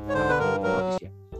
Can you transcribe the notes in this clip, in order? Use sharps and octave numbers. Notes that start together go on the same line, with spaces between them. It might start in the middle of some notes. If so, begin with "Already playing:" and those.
Already playing: G#2
C#5
D3 C5
B4
G2 A#4
F#3 A#4